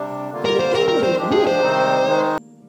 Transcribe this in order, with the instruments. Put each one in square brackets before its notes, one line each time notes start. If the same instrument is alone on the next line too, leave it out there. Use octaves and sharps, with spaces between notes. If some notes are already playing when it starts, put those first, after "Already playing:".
Already playing: [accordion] C3 G3 D4
D3 G3 A#3 F4
[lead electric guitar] A#4
C5
[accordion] D#3 G3 C4 [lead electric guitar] A#4
[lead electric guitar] A#4
C5
[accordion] F3 G#3 D4 G4
[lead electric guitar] G#4
C5
[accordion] C3 D#3 G3 C4 D#4
D#3 G#3 D#4